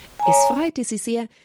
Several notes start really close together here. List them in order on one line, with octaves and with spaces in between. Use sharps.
G#5 A#5 C#5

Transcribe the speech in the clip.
Es freute sie sehr,